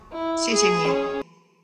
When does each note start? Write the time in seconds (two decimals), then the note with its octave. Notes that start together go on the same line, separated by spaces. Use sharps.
0.13 E4
0.51 G#4
0.88 C#4